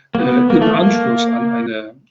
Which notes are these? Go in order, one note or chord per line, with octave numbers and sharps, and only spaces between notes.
A#3
B3
A#3
A3
A#3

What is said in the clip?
im Anschluss an eine